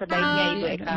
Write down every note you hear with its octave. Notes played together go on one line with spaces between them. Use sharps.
E4
G4
D4